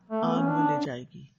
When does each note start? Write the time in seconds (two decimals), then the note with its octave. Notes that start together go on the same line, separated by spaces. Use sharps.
0.10 A3
0.24 B3
0.36 C#4
0.49 D4